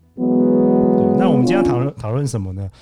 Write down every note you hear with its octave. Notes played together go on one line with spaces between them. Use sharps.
E3 F#3 G#3 B3
D3 C#4 F4